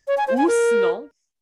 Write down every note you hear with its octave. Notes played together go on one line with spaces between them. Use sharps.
C#5
G#5
C5
G#5
A#4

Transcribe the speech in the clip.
Ou sinon,